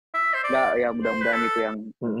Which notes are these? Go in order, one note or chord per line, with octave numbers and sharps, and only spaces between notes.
E5
C5
D5
C5
B4
A4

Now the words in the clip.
nggak ya mudah-mudahan itu yang Mm-mm.